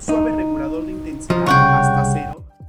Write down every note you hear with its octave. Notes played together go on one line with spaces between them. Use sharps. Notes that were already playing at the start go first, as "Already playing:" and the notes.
D#4
F3 D#4
C2 C#3 C#5 F#5 G5